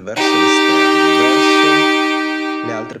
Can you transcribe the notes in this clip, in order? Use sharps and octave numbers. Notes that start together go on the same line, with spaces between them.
D#4 G4